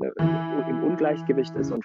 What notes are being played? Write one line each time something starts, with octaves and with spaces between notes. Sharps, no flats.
E3
C#3